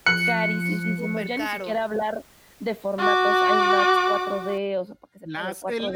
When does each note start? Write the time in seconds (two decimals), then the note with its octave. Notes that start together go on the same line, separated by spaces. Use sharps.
0.06 F3 F#6 C#7
2.99 F#4 D6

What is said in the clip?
carísimo. ya ni siquiera hablar de formatos IMAX 4D, o sea, porque se Las, 4D.